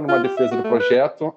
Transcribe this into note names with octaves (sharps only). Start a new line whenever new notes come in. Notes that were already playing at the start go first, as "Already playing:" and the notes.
F4
G4
E5
F#4
A3
B4